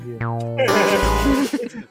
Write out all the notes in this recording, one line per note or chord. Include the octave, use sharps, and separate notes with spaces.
A#2
G3 G#3 C#4 D4 B4
A1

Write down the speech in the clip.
dias. Esses